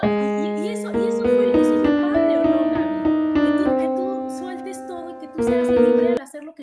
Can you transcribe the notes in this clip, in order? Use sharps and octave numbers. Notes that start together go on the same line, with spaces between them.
G#3
A#3
B3
D#4
D4
E4
D#4
D#4
D#4
D4
C4
A#3
B3
B3
A#3